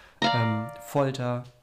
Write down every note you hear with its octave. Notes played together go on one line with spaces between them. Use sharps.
D5 F5 A#5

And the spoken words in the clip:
ähm, Folter,